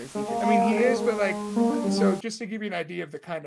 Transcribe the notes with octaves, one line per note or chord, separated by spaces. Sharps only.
G#3
A#3
A#3
G#3
A#3
G#3
A#3
D4
G3
G3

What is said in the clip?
is he just? I mean, shy? he is, but like, uh, so just to give you an idea of the kind